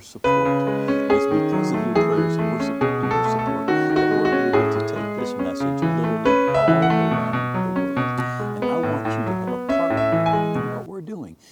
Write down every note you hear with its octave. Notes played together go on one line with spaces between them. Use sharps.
C#3 B4
C#3
G#3
C#4
C#4 G#4
D#3
F#3
A3
E3 G#4
E3
A3
C#4
B2 G#4
B2
A4
A3
A4
C#4
D#3 F#4
D#3
F#4
G#3
F#4
C#4
A2 G#4
A2
G#3
B3
C#4
C#3
E3
A3
C#4 B4
C#3
E5
E3
F#5
A3
B2
B2
F#3
C#4
B2
B2
G#3
B3
A2
A2
F#3
B3
C#4 E5
A2
E5
E3
G#5
G#3
B2